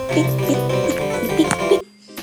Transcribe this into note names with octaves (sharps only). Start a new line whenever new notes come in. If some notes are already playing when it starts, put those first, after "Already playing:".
Already playing: C4
C3 F3
C2
B2 G3
C2 B3
B2 G3 C4
F2
D3 G3
A4
F2 B4
D3 G3 G4
F2 F4
E3 G3 F4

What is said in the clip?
beat, beat, beat, beat.